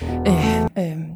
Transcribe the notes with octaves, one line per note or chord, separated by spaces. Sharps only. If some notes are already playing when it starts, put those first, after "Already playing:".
Already playing: E1
B2
E2
A3